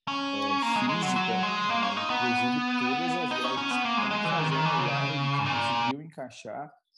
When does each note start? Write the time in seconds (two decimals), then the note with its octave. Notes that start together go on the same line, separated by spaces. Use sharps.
0.08 C#4
0.62 A#3
0.76 G#3
0.89 G#3
1.02 F#3
1.16 F#3
1.43 G#3
1.69 A#3
1.83 C#4
1.97 D#4
2.10 B3
3.31 D#4
3.44 C#4
3.57 C#4
3.71 B3
3.85 A#3
3.97 G#3
4.11 G#3
4.25 E3
4.39 D#3
4.51 D#3
4.65 E3
4.79 C#3
5.39 G#2
5.46 A#2